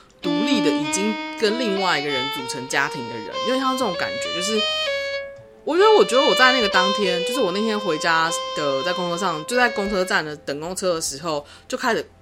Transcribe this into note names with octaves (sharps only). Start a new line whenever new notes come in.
D4
D#4
E4
F#4
A4
A#4
A#4
C5
C5
C#5
D5
D#5
C#5
D5
D5
C5
B4
C5
C5
C#5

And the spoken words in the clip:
独立的，已经跟另外一个人组成家庭的人。因为像这种感觉，就是我觉得，我觉得我在那个当天，就是我那天回家的，在公车上，就在公车站的等公车的时候，就开始。